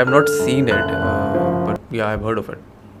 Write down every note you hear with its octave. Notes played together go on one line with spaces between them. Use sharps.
D3 F6
F#2
F#1 F#6
F#1
F3